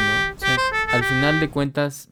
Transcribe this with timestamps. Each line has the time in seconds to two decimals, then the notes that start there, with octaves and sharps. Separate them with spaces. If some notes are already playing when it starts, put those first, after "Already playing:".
Already playing: G4
0.43 G4
0.58 C5
0.73 A4
0.87 A4
1.01 G4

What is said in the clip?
¿no? Sí. Al final de cuentas,